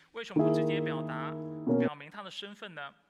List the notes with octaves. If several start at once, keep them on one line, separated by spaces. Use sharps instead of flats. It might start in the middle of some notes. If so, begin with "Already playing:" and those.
D#3 A#3 E4 G#4
B2 A#3 C#4